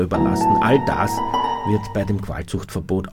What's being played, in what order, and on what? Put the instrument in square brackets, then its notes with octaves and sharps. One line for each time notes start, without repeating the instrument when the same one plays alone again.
[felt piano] A2 F#3 B3 E4 [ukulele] A#5
[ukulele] A5
A#5
A#5
B5
B5
A#5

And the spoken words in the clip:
überlasten. All das wird bei dem Qualzuchtverbot